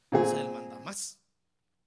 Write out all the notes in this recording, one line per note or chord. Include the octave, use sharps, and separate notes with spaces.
A#2 C4 G#4